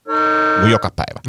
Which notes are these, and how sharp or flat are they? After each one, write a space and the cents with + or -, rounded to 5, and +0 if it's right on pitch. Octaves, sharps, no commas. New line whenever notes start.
D#4 +0 A#4 -45 C#5 +0